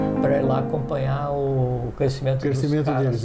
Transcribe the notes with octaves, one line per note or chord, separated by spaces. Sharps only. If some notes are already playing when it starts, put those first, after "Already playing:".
Already playing: G#2 D#3 C4
C4
A#3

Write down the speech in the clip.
para ir lá acompanhar o crescimento, o crescimento deles.